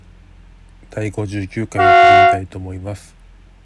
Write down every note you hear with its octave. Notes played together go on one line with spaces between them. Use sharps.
F#4 F5